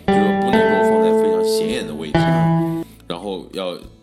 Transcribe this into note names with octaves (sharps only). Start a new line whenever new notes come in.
G3
A3
E3